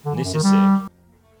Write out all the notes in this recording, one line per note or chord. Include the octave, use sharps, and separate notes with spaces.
D3
E3
F#2
D#3
G3